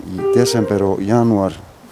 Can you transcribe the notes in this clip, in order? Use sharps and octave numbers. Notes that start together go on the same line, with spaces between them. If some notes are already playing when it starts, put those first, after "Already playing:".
G4
A#4
C5
A#4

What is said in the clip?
í desember og janúar